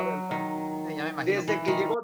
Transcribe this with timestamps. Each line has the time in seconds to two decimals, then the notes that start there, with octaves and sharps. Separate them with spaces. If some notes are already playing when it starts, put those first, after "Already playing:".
Already playing: F#3
0.31 D#3
1.48 E3
1.68 D#3